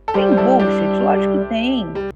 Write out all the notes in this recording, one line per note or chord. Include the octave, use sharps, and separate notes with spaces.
A4
G3 G4 C5
C5
E4 A4
D4 G4
G3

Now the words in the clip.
Tem bullshit? Lógico que tem.